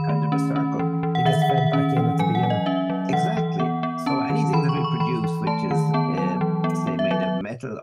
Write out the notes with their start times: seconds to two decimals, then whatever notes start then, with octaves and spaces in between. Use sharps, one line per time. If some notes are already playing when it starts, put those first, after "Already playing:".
Already playing: D#3 B5
0.09 A3
0.32 C#4
0.56 C#4
0.79 E3
1.03 E3
1.15 F#5
1.25 D#3 E5
1.42 F#5
1.50 D#3
1.58 F#5
1.73 C#4
1.97 E3
2.19 F#3 G#5
2.35 F#5
2.43 F#3
2.50 D#5
2.66 C#4 E5
2.90 F#3
3.13 E3 F#5
3.37 E3
3.60 B3
3.83 B3
4.06 C#4 A5
4.30 D#3
4.53 E3 B5
4.69 C#6
4.77 E3
4.84 C#6
5.00 E3 B5
5.24 E3
5.47 A3 A5
5.71 D#3
5.94 B3 A5
6.17 F#3
6.41 E3
6.64 B3
6.87 B3
6.99 E5
7.11 F#3 E5
7.23 E5